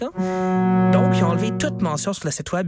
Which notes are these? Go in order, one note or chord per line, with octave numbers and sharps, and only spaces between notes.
F#3
A#2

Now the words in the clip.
Hein? Donc, ils ont enlevé toute mention sur le site web.